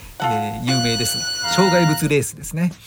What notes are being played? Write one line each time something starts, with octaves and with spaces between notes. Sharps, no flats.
F4 A4 F#5
F4 F#6
E2 F5 A#5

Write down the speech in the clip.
えー、有名です。障害物レースですね。